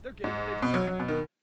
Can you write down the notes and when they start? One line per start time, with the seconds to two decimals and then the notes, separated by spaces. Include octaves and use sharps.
0.24 G#2
0.62 B2
0.74 F#3
0.87 F#3
0.99 B2
1.08 D#3